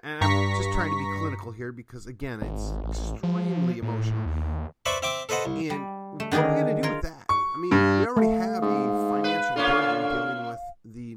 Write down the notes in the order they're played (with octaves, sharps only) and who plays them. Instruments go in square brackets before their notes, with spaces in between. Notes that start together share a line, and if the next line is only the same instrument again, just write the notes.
[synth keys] G2 A#5 C#6 A#6 B6
[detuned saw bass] G#1
A1
F3
A2
D#2
[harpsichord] B4 C5 D5 E5 B5 C#6
C4 E5 G5 D6
A4 B4 C5 D#5 F#5
C2
[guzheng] G3
A3
D3 D#3 D4 G#4 A#4
F4 A#4 C#5
[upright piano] C#6
G2
[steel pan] A3 [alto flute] F5
[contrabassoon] G#2
[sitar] B4
[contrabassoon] D3 [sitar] A#3 C#4 F4